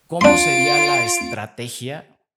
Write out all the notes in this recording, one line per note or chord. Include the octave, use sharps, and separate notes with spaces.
D4 F4 C6 D7